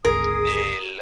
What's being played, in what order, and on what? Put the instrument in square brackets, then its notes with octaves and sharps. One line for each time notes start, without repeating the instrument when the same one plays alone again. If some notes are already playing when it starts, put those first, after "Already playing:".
[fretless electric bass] G1 C#2 [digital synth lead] G#4 [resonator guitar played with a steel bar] A#4 [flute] D#6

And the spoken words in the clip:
el...